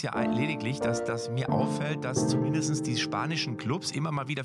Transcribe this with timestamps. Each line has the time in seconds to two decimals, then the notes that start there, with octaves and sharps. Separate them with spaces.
0.14 A3 D4 F4 A4
0.81 A#3 F4 A#4 D5
1.48 D3 F3 A3
2.16 C3 D#3 A3